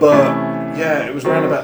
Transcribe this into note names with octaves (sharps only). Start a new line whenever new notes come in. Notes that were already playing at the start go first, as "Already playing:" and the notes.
C3 E3 A3 C#4 E4
D#3 F#3 C4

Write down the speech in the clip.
But yeah, it was around about